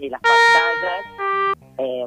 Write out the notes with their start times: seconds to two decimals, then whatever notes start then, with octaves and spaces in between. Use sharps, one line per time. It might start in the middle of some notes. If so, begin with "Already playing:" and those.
0.25 A#4
1.19 G4